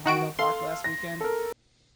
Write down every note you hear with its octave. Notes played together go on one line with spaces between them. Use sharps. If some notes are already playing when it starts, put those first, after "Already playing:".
D#3 F#4 D7
A4 F5 C6
A#6
A4 A#4